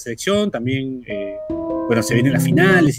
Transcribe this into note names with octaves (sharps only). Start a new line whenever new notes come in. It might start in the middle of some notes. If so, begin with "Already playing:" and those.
D#5
E4
C5
C3
E3
F#3
D5